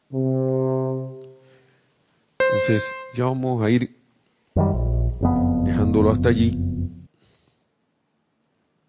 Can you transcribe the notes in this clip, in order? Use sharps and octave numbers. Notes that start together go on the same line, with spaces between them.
C3
C5
F#2 D#3 G3
A#1
F#1 F2 B3